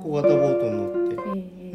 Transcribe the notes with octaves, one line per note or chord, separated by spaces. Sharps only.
F4 D5
F4
F4
F4
C5